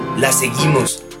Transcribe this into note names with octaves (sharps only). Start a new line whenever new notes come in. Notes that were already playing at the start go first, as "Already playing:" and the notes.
Already playing: D2 C3 E3 C6
D6
F#2 E3 C6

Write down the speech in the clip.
las seguimos,